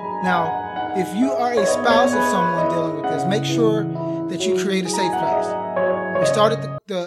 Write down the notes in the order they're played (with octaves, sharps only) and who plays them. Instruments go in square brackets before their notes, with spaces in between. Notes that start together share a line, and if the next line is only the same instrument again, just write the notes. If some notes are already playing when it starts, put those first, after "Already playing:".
Already playing: [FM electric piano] F#3 G#4 [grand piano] G#5 A#5 B5
[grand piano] G#5
[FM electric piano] G#4 [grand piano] F#5
[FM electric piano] D#4 [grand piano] F#5
[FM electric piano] G#4 [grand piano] E5
[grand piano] C#5
[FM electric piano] B3 [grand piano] D#5
[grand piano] C#5
[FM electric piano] G#4 [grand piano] B4
[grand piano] B4
[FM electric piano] E4 [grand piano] D#5
[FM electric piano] C#3 [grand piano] F#5
[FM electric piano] E3
E4
F#3
G#4
[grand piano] A#5
G#5
F#5
E5
[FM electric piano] G#4 [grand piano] D#5
[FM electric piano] F#3 [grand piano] C#5
[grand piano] C#5
[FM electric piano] C#3 [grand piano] D#5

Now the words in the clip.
Now, if you are a spouse of someone dealing with this, make sure that you create a safe place. We started the, the